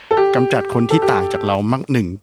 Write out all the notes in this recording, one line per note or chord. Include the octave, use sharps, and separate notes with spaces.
A4
G4
A4
G4